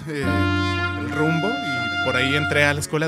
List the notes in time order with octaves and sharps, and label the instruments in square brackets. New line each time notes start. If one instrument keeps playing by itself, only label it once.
[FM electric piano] F#2 D4 [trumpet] F4
[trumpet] F5